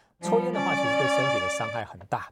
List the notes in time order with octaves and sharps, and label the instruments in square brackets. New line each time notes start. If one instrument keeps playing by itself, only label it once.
[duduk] F3 [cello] G3
[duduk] C#4 [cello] D5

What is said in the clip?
抽烟的话，其实对身体的伤害很大。